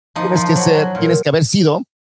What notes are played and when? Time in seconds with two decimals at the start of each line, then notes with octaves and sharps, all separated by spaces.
0.15 F3 D#4
0.35 F3
0.56 F#3
0.75 F#3
0.95 A#2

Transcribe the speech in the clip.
tienes que ser, tienes que haber sido